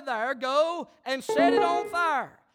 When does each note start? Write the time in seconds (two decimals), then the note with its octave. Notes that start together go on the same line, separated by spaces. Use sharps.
1.29 A4
1.39 C#4
1.48 A#4
1.57 G#4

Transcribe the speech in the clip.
there. Go and set it on fire.